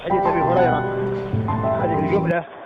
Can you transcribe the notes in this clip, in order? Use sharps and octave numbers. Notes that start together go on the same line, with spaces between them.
G3 G5 B5
G3 A5 C6
B2 G5 B5
B2 F#5 A5
G3
G3
G3
G3
A2
A2 A5 C6
G3 E5 G5
G3 G5 B5
F#2 C6
E3